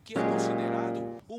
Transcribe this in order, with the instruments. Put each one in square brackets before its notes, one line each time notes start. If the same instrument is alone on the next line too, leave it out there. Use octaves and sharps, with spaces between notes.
[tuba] A#2 [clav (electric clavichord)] F#3 G#3 [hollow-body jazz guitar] C#4 G4 G#4